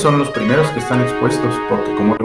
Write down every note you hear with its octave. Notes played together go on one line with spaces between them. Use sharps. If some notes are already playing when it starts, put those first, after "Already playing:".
D#5
C#5
B4
G#4
F#4
D#4